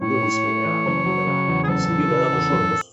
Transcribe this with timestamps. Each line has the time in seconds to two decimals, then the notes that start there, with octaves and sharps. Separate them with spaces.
0.01 A2 C#5
0.22 A2
0.44 A3
0.64 E3
0.85 F#1
1.06 F#3
1.27 C#3
1.48 E2
1.63 G#4
1.68 F#1 A4
1.89 E3
2.10 C#3
2.31 E2
2.52 F#2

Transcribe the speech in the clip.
Dio mi ispirerà, della, se Dio mi ha dato solo questo